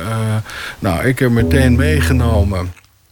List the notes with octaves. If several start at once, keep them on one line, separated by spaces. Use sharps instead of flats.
E2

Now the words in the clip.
eh. nou, ik heb meteen meegenomen